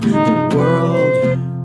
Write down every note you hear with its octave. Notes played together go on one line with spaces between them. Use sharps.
D#4
B4
C5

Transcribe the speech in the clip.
The world